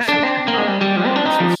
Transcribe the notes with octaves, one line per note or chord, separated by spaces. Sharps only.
D4
C4
A#3
G#3
G3
G3
F3
C4
D4
D#4
F3